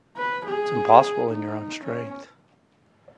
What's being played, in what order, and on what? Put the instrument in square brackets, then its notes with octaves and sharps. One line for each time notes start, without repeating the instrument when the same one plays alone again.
[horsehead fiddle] B4
G#4
D#4
C#4